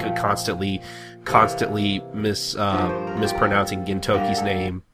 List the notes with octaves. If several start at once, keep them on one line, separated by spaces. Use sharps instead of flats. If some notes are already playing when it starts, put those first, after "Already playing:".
Already playing: A#2 F3 A3 G4
C3 E3 A#3 A4
G2 F3 A#3
C5
A#4
F4
G4
A#4
A4
D3 G3 A#3 A#4
A4